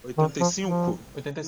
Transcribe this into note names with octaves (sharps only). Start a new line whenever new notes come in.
D#3
F3
F3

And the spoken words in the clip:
85? 86.